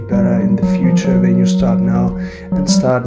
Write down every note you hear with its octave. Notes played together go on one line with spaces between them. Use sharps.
G3
F#3
G3
F#3
F3
F#3
F#3
G3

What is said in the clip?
better in the future when you start now and start